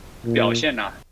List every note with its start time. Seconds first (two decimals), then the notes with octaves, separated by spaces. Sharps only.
0.25 A#2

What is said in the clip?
表现呢，